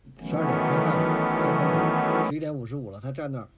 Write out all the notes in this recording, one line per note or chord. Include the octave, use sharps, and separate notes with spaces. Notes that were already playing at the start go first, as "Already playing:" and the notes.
D#3 E3 F#3 A3 B3 C#4